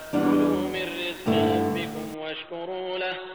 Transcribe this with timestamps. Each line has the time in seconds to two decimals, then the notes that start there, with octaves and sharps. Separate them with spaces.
0.13 E2 E3 G3 D4
1.26 G2 D3 A3 E4